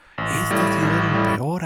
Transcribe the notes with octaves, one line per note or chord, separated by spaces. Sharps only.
A1
A2 G3
A1
A2 G3